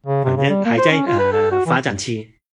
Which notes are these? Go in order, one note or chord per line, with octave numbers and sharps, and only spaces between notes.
C#3
C3
C#3
G3
A#3
C5
C#4
F4
B4
A4
F#4
E3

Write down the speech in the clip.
反正还在呃发展期。